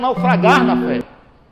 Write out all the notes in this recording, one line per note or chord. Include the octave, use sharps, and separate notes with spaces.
F3
F#4
B3
A#4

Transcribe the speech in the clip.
naufragar na fé.